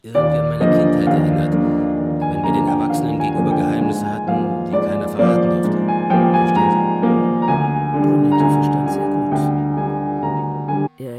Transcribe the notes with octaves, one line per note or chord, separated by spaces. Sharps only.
D#2 D5
D3 F3 A#3 D#5
D#2 F5
D3 F3 A#3
D#2
G#5
D3 F3 A#3 A#5
G5
D#2 F5
G#5
D3 F3 A#3
G5
G#2 G#5
G#5
F3 A#3 F5
G#2 D5
F3 A#3 D5
G#2
G#5
F3 A#3 G5
G#5
G#2 A#5
F3 A#3
A#5
D2 G#5
D3 G3
A#5
D2 G#5
D3 G3 G#5
D2 G5
D3 G3 G#5
D2 A#5
D3 G3 G#5